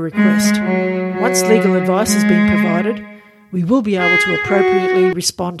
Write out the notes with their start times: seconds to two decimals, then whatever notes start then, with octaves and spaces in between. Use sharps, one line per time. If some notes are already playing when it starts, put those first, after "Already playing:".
0.14 G#3
0.62 F#3
1.11 F#3
2.06 G#3
3.99 G#4
4.46 F#4